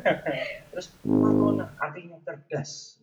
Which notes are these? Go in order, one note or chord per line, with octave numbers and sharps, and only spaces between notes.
G#1